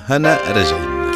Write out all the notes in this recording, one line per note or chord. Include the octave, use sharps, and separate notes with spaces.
C5 D5 F5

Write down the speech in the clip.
هنا راجعين